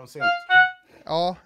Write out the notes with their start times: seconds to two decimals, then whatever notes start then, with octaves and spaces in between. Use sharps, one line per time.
0.21 F5
0.50 F#5